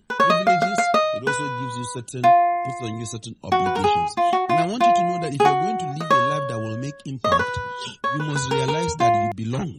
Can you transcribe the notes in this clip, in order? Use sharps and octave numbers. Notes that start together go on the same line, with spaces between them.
B4
C#5
D#5
F5
F5
F5
D#5
B4
F4
F#4
B4
A#4
G#4
F4
F#4
F4
F4
G#4
F#4
D#5
C#5
D#5
C#5
B4
C#5
B4
B4
A#4
A#4
F4